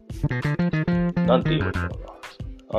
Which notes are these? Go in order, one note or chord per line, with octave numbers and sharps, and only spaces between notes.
D3
B2
D3
F3
D#3
F3
F3
D#3
F#2
F2